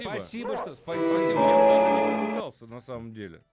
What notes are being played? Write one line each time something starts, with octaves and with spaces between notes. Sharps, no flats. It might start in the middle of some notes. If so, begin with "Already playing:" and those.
D#3 E4 G4 B4
C#2 A2 A3 D4 G#4 C#5 G#5 A#5